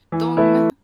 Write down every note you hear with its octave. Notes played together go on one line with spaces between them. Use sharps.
E3
A3 E4 B4 E5